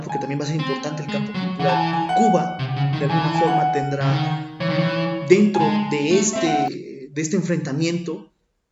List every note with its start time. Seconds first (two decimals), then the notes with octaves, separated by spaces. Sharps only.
0.09 G#5
0.59 C4
1.09 G#3
1.34 F#3
1.59 E3 F#5
1.69 A5
1.76 G#5
1.93 G#5
2.09 F#5
2.59 C3
2.76 C#3
2.93 D#3
3.09 E3 G#5
3.22 A5
3.34 G#5
3.48 F#5
4.01 C#3
4.10 D#3
4.60 E3 C#5
4.69 D#3
4.79 E3
5.55 G#5
5.60 G#3 A5
6.11 A3
6.33 C4 E5
6.47 F#5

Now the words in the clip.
porque también va a ser importante el campo cultural, Cuba de alguna forma tendrá dentro de este, de este enfrentamiento